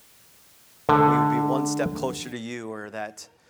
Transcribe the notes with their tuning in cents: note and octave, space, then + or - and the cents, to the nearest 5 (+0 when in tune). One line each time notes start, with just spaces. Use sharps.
D3 +5 G#3 +45 A4 +0